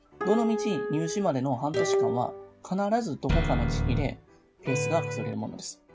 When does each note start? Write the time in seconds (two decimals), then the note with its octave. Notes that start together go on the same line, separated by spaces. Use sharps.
0.21 G#4
1.74 G4 D5
3.29 D1 A1 D#2 A2
4.65 A2 D3 B4